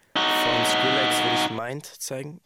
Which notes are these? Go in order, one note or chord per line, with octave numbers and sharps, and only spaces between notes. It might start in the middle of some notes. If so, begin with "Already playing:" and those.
D#4 F#4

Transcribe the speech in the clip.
Von Skrillex würde ich Mind zeigen.